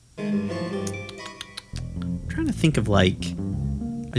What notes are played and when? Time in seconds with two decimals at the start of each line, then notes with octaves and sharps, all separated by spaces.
0.18 D#3 G#3 A3
0.32 G2
0.47 B1 A2 E3 F3 A5 C#6
0.71 G2 G4
0.94 D6
1.18 D#5 B5 C#6
1.73 E1
1.96 F2
2.23 D#1
2.37 A1
2.73 B1
2.93 E2
3.20 F2
3.38 G2
3.53 C#2
3.81 A#3